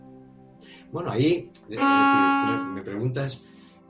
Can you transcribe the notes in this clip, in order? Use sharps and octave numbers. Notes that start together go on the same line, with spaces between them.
C#4 G#5